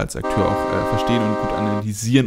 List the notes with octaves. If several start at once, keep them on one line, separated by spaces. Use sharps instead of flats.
C4 D#4 G4